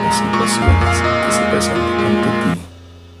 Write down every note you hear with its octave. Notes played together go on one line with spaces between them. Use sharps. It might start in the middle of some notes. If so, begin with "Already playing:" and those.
Already playing: A#2 G#3 A#5
G#3
A#2 C#6
A#2 F5
G#5
A#2
F5
A#2 D#5
G#3
A#2
A#2 F4
G#3
A#2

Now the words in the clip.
las situaciones que se presentan ante ti